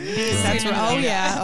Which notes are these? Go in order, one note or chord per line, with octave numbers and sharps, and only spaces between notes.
A3
E3